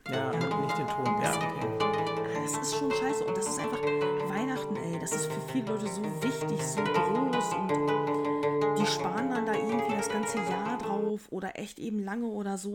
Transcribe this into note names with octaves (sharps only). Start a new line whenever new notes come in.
F5
A2 F#5
E3
F5
G#3
G#3 F5
G#3
G#3
E3 D#5
D5
E3 D#5
A2
G#3 D5
E3 D#5
D5
A2
D3
A3
A3
F#3 C5
A3
F#3
D3
A3 D5
C#5
D3 C5
F#3 B4
D3
A3
G3
C3
C3
D#3 A#4
C3
C3
G3
C3
D#3
C3 A#4
D#3
C3
D3 A#4
B4
F3 A#4
G#3
G#3 B4
F3
D3
G#3 B4
D3
D3
D3
G#3
F3
C#3
C#3
A3
C#3 C#5
C#3 G4
G#4
C#3 A4
A#4
C#3 B4
C#3 A#4
G#4
C#3 B4
F3
A3